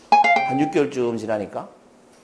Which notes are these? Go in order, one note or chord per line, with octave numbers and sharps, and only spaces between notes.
G#5
F5
G5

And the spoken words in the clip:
한 6개월쯤 지나니까?